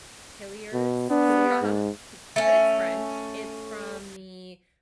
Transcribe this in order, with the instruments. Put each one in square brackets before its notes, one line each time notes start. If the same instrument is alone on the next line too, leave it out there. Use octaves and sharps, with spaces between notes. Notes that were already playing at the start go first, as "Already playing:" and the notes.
[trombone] B2
[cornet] B3 [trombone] D4
[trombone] G#2
[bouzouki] A3 C#4